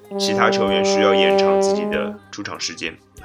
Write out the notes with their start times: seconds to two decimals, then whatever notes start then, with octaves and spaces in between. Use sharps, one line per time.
0.13 G3
1.74 G#3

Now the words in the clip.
其他球员需要延长自己的出场时间，